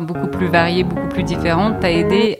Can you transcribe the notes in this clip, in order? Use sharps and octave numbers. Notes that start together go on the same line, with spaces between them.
C#3
F#2
B2
C#2
C#4
G#1
D#2
G#1
F#2
F1
G#3
A#3